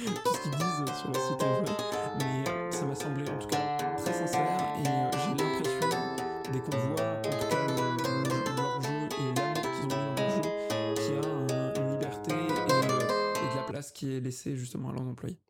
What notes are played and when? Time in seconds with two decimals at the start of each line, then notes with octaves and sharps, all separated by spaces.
0.07 G#4
0.16 A4
0.25 B4
0.34 D2 C5
0.52 E5
0.60 D2 D5
0.87 D2 C5
1.14 C3 C5
1.40 G#3 C5
1.66 G#3 A4
1.79 G#4
1.92 G#2 A4
2.20 A3
2.46 F3
2.73 G#2
3.00 F3
3.26 G#2
3.52 D3 D4
3.79 E2
4.06 F3
4.33 D3
4.59 A3
4.85 D3
5.12 E2 D4
5.38 C3 E4
5.64 C3 F4
5.82 B4
5.91 E2 A4
6.18 E2
6.44 E2
6.72 A2
6.97 A2
7.24 G#3
7.32 G#4
7.41 A4
7.51 E3 B4
7.68 A4
7.77 E3 B4
7.99 B4
8.04 A2 C5
8.25 D5
8.30 D2 C5
8.46 A4
8.57 D2 B4
8.83 A3 A4
9.10 A3 G#4
9.36 A3 F4
9.55 F4
9.63 C3 E4
9.90 A2 E4
10.17 G#3
10.43 G#3
10.70 A2 G#4
10.96 A2
11.23 A2
11.49 G#3
11.75 G#2
12.03 G#2
12.29 F3
12.49 B4
12.56 G#2
12.69 C5
12.82 G#3 E5
12.89 D5
13.00 D5
13.09 E2 C5
13.35 A3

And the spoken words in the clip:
tout ce qu'ils disent sur leur site est vrai, mais ça m'a semblé en tout cas très sincère et euh, j'ai l'impression dès qu'on voit en tout cas le, le jeu- leur jeu et l'amour qu'ils ont mis dans leur jeu qu'il y a un- une liberté et, euh, et de la place qui est laissée justement à leurs employés.